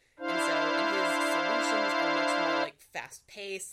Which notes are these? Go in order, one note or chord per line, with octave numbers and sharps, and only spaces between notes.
D4 E4 C5 F5